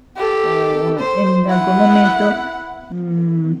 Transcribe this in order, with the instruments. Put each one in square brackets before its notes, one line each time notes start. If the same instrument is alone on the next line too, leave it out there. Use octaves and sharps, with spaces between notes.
[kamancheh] G4 A4
C5
E4 F#5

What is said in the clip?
o en algún momento mm,